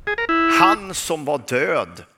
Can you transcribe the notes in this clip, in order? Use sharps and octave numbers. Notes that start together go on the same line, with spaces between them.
G#4
A#4
E4